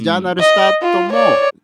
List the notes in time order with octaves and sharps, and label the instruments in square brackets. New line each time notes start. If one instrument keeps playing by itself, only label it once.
[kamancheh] D#5
F4
C#5 D5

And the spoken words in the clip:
ジャーナルした後も